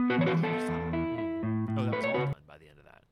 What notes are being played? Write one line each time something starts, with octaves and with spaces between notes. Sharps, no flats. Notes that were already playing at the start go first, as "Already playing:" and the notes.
Already playing: B3
F#4 B4
E3 C#5
F#4 B4
B3 A4
E2
E4
E4
A2
A2
A3 B4
C#5
C#3 F#4 B4